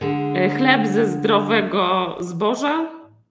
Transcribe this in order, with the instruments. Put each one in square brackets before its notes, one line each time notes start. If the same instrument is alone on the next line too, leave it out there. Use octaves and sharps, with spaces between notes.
[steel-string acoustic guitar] D3 G#3